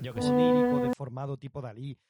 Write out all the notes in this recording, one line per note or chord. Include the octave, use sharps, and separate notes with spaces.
B3